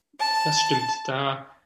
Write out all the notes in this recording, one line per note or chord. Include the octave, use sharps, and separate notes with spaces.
A5